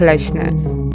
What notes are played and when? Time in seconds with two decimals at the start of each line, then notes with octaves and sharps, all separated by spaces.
0.10 C#3
0.28 D#3
0.38 E3
0.46 D#3
0.66 C#3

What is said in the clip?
leśny.